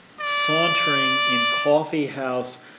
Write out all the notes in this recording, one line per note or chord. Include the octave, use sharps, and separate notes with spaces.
D5